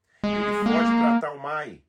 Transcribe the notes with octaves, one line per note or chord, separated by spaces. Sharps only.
G#3
A#3